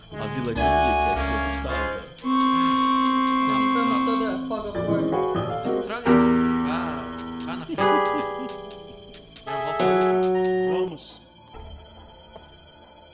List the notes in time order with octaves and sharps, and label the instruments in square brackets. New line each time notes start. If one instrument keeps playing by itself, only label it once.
[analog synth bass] D2 [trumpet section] G#3
[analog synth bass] C#2 [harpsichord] A3 D4 [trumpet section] F#4 G#5
[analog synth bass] C#2 [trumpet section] A#3 C#4
[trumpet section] G#3 C#4 F4 [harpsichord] C5
[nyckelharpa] C4 C#6
[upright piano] F1 A#2 D5 A6
D#3 E3 G#3 C4 C#4
F#4 G#4 B4 C#5 F5 G5
D#2 A#2 D5 D#6 E6 G7
A4 F5
G#3 A#3 C4 F#4 G4 A#4
[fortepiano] E2 G4 A#4
[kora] G3 G#4 B4
[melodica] G#4 A4 E5
[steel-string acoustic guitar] F#3
[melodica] A#5